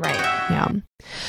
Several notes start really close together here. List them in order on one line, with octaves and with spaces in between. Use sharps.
D#5 C#5 G5 F#4 E5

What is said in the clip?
right? Yeah.